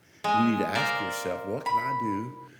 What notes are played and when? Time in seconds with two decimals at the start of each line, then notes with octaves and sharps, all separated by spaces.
0.24 G#3 D#5 G#5
0.75 A#4 C5 D5 F5
1.66 B5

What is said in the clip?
you need to ask yourself, what can I do